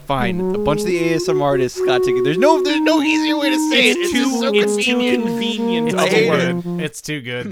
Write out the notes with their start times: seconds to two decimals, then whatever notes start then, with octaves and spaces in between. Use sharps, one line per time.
0.19 G#3
0.25 F#3
0.32 F3
0.39 F#3
0.54 G#3
0.90 F4
1.25 F#4
1.51 F#4
1.76 F#4
2.34 F#4
2.69 D#4
2.99 C#4
3.04 D#4
3.41 D#4
3.77 B3
3.95 F4
4.13 C#4
4.31 A#3
4.49 G#3
4.85 B3
5.20 A#3
5.56 A#3
5.91 F#3
6.28 F3
6.64 F3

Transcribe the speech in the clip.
fine. A bunch of the ASMR artists got together. There's no there's no easier way to say It's, it. It's too. just so it's too convenient. convenient. It's too a it. good. It's too good.